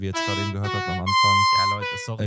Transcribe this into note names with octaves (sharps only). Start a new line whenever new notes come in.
E4
F#4
C6
B4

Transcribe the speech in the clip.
wie ihr jetzt gerade eben gehört habt am Anfang. Ja, Leute, sorry,